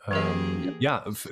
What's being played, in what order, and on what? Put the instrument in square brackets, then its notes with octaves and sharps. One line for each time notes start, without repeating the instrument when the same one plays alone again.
[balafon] E3 A#4 D#5 [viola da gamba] A#3 G4 G#4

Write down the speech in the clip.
Ähm, ja, ja